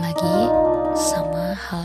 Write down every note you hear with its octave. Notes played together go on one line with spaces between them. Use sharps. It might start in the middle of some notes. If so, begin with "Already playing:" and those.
Already playing: D4
D#4
F4
F4
D#4
F4
D4
D#4
D#4
D4
D4